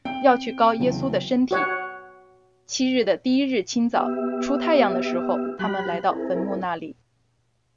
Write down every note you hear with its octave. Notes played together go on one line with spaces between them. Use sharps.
C4 G5
E2 C#3 F#3
F#4 C#5 F#5
B3 G4 E5
F#3 G4 B5 F#6
C4 E4 G#4 A#4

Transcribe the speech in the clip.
要去膏耶稣的身体。七日的第一日清早。出太阳的时候，他们来到坟墓那里。